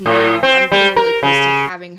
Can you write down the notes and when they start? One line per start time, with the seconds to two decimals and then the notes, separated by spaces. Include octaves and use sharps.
0.06 A2
0.43 C4
0.72 G3
0.96 A#4
1.23 C#3